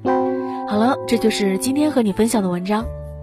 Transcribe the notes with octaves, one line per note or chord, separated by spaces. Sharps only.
C4 F#4 C5 G5 B5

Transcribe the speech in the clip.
好了，这就是今天和你分享的文章。